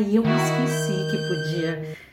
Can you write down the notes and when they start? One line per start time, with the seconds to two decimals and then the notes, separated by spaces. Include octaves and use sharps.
0.25 D#3 E4 F#4
0.71 G6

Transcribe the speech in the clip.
e eu me esqueci que podia.